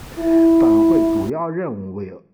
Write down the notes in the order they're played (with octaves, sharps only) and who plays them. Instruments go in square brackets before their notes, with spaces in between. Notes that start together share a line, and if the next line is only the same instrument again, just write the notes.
[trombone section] E4